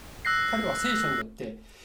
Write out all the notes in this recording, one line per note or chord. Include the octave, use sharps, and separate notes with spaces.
E6 F#6 A#6 C7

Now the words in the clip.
彼は聖書によって